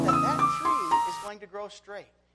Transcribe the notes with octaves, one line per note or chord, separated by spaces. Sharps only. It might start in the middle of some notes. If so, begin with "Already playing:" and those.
Already playing: E2 C#3 E3
E6
D#6
D6
C6
A#5